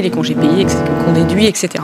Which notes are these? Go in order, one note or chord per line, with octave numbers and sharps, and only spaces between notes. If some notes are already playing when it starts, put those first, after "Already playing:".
Already playing: F#3 A#3
B2
B2 D3 E3
E2 D3 E3
A#3
F2